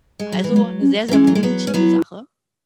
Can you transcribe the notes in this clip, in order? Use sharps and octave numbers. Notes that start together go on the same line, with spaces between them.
G#3
F#3
E3
G#3
F#3
C#4
F#3
E3 G#3 C#4
F#3
G#3
F#3 B3
C#4
F#3 B3 E4